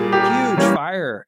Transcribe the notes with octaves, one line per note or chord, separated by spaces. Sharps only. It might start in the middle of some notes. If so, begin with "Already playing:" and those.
Already playing: A#2 G3 A#3 G#4
G4
E3 G3 A#3 C#4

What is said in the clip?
huge fire.